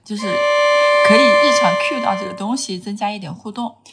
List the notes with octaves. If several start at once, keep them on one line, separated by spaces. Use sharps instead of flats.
D5 C6